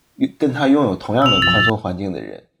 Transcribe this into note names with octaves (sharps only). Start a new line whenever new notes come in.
B1 C3 E6 F7
F#2 F3 A6 F7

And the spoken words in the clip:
跟他拥有同样的宽松环境的人，